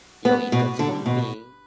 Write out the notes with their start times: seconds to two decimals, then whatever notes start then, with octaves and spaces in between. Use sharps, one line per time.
0.25 B3
0.52 B2
0.79 D3
1.06 B2